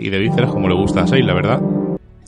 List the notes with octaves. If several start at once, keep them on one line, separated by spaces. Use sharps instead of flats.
D3 D#3 F3 G3